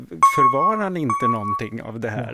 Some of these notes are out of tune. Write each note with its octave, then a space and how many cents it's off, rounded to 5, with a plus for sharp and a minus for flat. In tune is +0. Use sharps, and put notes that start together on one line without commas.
C#6 -20
C#6 +20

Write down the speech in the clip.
förvarar ni inte någonting av det här?